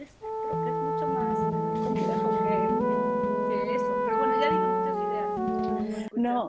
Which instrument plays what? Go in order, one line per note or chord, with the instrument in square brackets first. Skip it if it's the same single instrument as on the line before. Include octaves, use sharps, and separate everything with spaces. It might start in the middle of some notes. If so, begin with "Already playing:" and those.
[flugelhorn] A4
[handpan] E3
F#3
A3
G#3
E3
[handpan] E3 [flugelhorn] A4
[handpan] A3
G#3
[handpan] F#3 [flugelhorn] A4
[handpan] G#3
F#3
F#3
A3
G#3 B3
[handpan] A3 [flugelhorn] B4
[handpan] G#3
[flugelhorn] B4
A4
[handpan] F#3
[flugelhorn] G#4
[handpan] A3 [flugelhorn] F#4
[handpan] A3
A3
G#3
A3